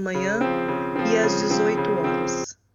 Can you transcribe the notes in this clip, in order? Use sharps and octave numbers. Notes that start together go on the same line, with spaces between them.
C#3
F3 C4
C#3
F3 C4
C#3
F3 C4
C#3
F3 C4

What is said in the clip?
manhã e às 18 horas.